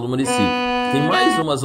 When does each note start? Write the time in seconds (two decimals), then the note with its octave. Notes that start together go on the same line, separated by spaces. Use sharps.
0.25 B3
1.12 F#4